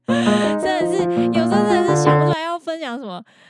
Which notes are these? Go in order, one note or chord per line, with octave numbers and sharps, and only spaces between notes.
A#2
G#3
D#4
D#4
F3
F3
A#2
A#2
G#3
F4
D3
D3